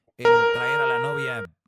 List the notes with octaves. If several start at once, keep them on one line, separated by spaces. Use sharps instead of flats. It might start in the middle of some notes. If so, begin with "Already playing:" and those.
A#4